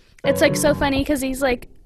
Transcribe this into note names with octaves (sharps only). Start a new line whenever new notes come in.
F#2 B4 C#5
D3 F#3
F#2